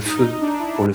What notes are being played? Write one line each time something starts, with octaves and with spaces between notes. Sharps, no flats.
D#4
D#4
D4
E4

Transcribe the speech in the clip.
feu pour le